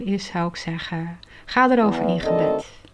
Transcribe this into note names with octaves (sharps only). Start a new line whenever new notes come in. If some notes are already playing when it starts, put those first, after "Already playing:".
E2
D2 D#3 C4 A4 D5 D#5